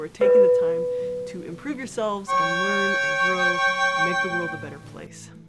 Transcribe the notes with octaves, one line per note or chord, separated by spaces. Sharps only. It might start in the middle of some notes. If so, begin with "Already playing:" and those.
B4
C#5 G5 C#6